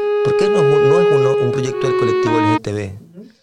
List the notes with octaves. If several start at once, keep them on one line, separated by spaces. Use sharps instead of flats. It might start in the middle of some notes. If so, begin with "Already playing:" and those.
Already playing: G#4
F#4
D#4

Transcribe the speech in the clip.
porque no es un, no es un proyecto del colectivo LGTB,